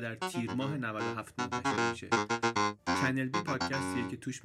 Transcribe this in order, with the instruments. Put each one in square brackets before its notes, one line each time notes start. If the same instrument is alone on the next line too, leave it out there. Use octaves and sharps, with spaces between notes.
[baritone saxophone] F#3
F3
F#2
G#2
A#2
B2
B2
C#3
G#2
A#2
A#2
G#2
A#2
A#2
G#2
F2
F#2
G#2
F#2
F2
F#2